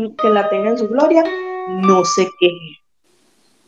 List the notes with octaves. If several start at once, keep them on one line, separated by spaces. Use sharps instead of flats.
D#5
F#4
D6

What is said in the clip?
que la tenga en su gloria, no sé qué.